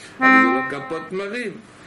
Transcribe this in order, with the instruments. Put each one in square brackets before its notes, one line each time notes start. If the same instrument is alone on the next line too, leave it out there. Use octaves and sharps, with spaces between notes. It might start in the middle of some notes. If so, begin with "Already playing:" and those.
[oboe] C4